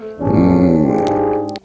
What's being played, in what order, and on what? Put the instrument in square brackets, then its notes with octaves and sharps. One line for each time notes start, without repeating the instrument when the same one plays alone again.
[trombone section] A1 E2 C#4 D4
G#2 D4 F4 G4 G#4